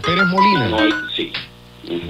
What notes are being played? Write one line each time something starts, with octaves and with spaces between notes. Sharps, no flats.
G#4
F6
B5
F#5
D#4
F#6